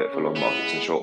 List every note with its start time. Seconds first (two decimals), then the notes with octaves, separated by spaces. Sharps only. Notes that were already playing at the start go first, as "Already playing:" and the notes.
Already playing: C#4
0.13 C#3
0.35 B3 E4
0.57 G#3